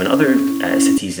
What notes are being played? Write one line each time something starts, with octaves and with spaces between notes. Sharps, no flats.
C#4
C#4
E4
C#4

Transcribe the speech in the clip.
in other uh, cities